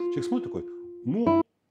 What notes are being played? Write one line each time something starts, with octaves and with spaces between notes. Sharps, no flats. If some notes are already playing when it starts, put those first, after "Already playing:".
Already playing: F4
E4